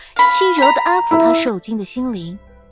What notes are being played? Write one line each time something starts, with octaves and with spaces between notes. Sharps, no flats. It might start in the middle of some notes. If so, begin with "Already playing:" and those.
F5 B5
A#5 B5
E4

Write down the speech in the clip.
轻柔的安抚他受惊的心灵，